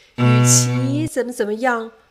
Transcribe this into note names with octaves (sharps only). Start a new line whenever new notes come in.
B2